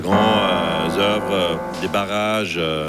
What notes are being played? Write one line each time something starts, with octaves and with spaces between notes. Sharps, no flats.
G1
F3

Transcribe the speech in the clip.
grandes œuvres, des barrages